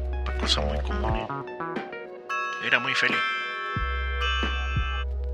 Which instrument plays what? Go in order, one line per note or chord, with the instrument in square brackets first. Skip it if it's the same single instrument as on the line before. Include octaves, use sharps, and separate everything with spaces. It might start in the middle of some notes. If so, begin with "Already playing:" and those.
[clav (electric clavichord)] G#5
F#4
E4
D2
G#3
A2
C#3
A5
E3
G5
A#4
[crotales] C#6 E6 G#6 E7
E6 G6 A6 C7 D7 G7
D6 E6 G6 D#7 E7 F#7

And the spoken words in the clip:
para cosas muy comunes, era muy feliz.